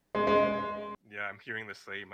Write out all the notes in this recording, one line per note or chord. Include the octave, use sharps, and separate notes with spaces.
G#3
G#3